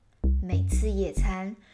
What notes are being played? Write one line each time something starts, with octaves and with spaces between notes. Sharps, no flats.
C2
F#2
B1
F#1